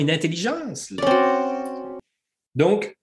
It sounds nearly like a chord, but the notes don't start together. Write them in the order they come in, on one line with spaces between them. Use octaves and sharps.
D5 C#4 C4 F#4